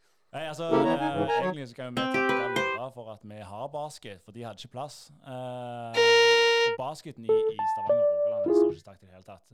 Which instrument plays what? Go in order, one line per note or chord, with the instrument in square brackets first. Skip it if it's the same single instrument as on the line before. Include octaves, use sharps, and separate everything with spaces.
[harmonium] C#3 A#3 E4 G4 A4 A#4
E3 B3 E4 C#5 A#5
D#4 G#5
G#2 E3
A#4 G#5 A#5
F#3 C#5
[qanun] C4
G4
B4
C5
[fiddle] A#4
[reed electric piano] A4
A5
D5
E4 F4 G#4